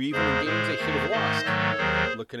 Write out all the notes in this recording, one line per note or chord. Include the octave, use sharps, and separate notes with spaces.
E2 C#3 G#3 G#4 C5
A2 G#3 G#4 C5
E2 D#3 A3
G#2 D#3 A3 C5 D#5
G#2 D#3 F#3 A3 A4 C#5
D#2 D#3 F#3 G#4 C5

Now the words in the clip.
even in games they should have lost. Looking